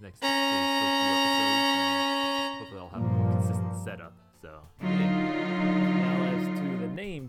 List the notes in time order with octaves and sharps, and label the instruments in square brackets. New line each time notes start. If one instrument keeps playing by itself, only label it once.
[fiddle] C#4 A#5
[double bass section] G2 A#2 F3 A#3
[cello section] D3 F#3 D#4 F4